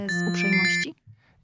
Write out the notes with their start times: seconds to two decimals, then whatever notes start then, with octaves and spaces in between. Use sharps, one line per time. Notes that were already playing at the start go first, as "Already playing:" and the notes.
0.09 F3 A6
0.41 D7
0.53 C7
0.65 A6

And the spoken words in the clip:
Z uprzejmości?